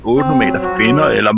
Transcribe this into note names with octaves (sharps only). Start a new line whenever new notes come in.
C4
F#3
F#4
F#3